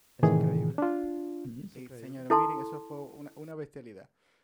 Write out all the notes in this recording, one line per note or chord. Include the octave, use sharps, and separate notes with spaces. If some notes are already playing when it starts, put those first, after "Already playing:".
A2 C3 D#3 E3 G#4
D4 F4
E4 A4 A5 C6